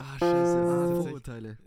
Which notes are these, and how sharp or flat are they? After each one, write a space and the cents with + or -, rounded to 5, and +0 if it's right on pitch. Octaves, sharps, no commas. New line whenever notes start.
F3 -15